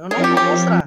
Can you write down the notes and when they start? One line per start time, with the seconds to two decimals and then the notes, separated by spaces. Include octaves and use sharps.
0.11 F3 C4 F4 G#4 A#4 C#5
0.24 G4
0.37 G4
0.50 F3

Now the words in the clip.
Eu não vou mostrar.